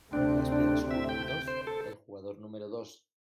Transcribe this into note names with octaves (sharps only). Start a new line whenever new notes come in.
D2 C3 A3 C4 D4
D4
E5
G5
G5
C5
A4